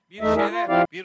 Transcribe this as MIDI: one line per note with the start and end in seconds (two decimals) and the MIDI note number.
0.21 0.34 40
0.21 0.34 57
0.21 0.34 63
0.21 0.34 76
0.35 0.46 56
0.35 0.46 62
0.35 0.46 64
0.35 0.46 68
0.35 0.46 70
0.35 0.46 76
0.49 0.64 65
0.68 0.82 53
0.68 0.82 60
0.68 0.82 64
0.68 0.82 67
0.68 0.82 74
0.68 0.82 77